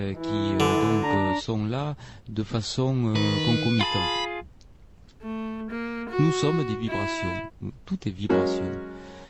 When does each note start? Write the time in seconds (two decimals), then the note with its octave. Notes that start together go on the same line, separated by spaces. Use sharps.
0.17 E3
0.60 D3
1.02 D4 A#5
3.15 D#3 B4
3.81 F4 G#4 A5 B5
5.22 A3
5.71 A#3
6.09 F#4
6.88 E4
8.29 F#3 G#3 C#4 F#4 A#4